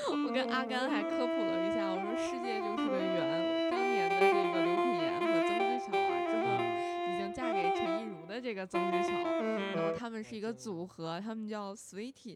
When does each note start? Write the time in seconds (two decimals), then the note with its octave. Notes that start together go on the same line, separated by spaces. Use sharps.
0.11 D4
0.27 A#3
0.37 C4
0.45 A#3
0.55 A#3
0.67 A3
0.78 C4
0.88 D4
1.00 E4
1.11 E4
1.96 G4
2.03 F4
2.10 E4
2.27 F4
2.44 G4
2.61 F4
2.77 D4
2.88 C4
2.99 E4
3.71 F4
3.77 G4
4.10 G4
4.21 G4
4.32 F4
4.43 F4
4.53 E4
4.65 F4
4.77 F4
4.99 E4
5.09 F4
5.20 F4
5.26 E4
5.43 F4
5.59 G4
5.93 G4
6.09 F4
6.26 E4
6.42 G4
6.58 F4
7.42 E4
7.53 G4
7.64 G4
7.75 F4
7.86 E4
8.74 F4
8.92 F4
9.08 F4
9.24 E4
9.41 A3
9.58 G3
9.75 E3